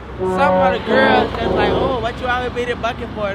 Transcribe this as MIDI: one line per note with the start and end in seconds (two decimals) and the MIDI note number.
0.20 0.72 54
0.88 1.22 46
0.88 1.22 49
0.88 1.22 56
0.88 1.22 57
1.41 1.90 41
1.41 1.90 45
1.41 1.90 48
1.41 1.90 51
1.41 1.90 53
1.41 1.90 54